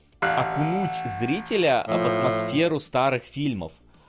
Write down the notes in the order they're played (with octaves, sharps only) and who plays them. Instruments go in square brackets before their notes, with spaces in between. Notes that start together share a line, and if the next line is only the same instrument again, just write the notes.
[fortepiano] A1 F5 F#6 [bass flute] F#5
[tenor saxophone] A2 [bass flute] F3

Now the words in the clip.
окунуть зрителя в атмосферу старых фильмов.